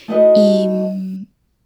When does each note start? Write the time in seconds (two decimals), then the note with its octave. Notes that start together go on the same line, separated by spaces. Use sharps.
0.08 A3 D#4 E4 F#4 B4 D#5